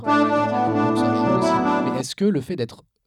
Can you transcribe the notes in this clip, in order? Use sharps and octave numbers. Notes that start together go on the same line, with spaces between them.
A2 D4
D4
A2
B3
A2
D4
B3 D4
D4
F#3
E4
B3
D4